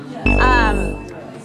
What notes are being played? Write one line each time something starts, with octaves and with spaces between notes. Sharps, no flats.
G1 E7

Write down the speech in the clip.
Um,